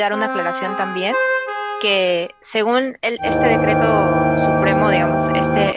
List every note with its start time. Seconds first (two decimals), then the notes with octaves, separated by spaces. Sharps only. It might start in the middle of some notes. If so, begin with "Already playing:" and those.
0.13 C4
0.67 G#4
1.12 C5
1.48 G#4
3.19 D#2 G#2 E3 G5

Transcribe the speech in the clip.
dar una aclaración también que según este decreto supremo, digamos, este,